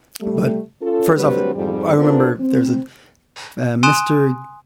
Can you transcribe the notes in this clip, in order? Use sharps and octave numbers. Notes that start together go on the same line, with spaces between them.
G3 A3
C#4 F4 A4
D3 F#3 G3 A3 C4 B4
F2 G#2 G3
B3 C4 D4 F4 A4 A#4
C4
G#5 C6 D#6 F#6 D7 E7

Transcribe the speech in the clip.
but first off, I remember there's a uh, Mr.